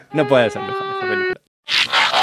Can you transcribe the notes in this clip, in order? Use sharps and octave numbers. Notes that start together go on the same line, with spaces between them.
G#4
G4
F#4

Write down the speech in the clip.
No puede ser mejor esta película.